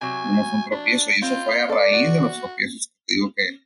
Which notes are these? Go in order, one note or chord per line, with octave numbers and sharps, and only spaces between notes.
C3 F#3 G#5
D4
C4 F4
A4 D5
F#4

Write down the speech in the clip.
tenemos un tropiezo y eso fue a raíz de los tropiezos que digo que,